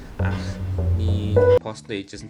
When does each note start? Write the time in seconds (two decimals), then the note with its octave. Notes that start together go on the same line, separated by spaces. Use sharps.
0.20 F#2
0.78 F2
1.08 F#2
1.27 G2
1.36 B4